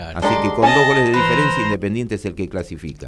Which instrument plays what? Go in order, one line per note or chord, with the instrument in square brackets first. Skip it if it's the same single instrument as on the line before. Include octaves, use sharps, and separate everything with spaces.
[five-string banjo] G#3 D4 G4 [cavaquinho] A4 A#5 [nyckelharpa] C6
[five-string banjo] C#4 G#5 [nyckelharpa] D#5 A5
[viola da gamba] E3 C5 [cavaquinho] B4 [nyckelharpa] A#5